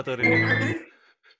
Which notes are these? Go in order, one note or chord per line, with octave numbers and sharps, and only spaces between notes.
A2 E3 C7
B6
A6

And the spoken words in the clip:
tuh ini?